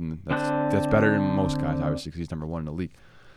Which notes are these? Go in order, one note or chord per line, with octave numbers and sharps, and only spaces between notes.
D3 C4 D4 F#6